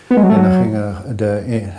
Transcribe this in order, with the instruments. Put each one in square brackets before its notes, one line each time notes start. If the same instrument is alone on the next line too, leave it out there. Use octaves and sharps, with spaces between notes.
[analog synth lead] B3
G#3
F#3
A3
F#3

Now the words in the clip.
En dan gingen de,